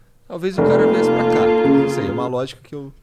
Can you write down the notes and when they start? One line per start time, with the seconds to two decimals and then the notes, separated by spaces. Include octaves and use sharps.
0.58 F1 A#3 F4 A4
1.64 C#3